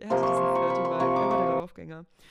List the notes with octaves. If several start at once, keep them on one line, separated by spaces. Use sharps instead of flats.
C3 F3 A#3 C6
C#6
C6
C#6
B5
C6
C3 F3 A#3 C#6
D6
C#6